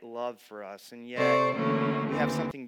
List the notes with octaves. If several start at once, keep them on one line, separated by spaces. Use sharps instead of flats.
C3 A4 C5 D5 C#6
D3 E3 F#3 A3 A#3 C#4
D#2 D3 E3 A#3 C4